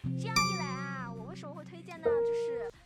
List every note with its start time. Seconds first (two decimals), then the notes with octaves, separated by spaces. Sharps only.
0.04 C3 F3 C4
0.36 F#3 D6
2.05 A#4